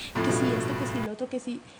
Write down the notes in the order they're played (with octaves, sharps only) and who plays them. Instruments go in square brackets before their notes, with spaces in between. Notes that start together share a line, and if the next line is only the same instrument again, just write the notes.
[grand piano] F2 A2
G2 B2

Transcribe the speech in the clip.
Que si esto, que si lo otro, que si.